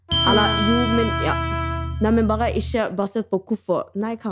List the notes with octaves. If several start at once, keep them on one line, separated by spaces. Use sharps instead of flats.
D#2 B2 C#4 E4 G7